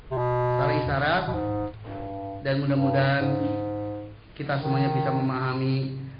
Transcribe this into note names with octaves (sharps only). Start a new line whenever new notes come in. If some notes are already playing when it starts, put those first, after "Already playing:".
C3
B2
B2
G#2
G2
G2
G#2
D#3